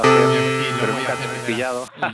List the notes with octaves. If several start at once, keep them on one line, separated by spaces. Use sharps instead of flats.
C3 A4 D6 D#6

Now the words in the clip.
a hacer, y lo voy a hacer, pillado.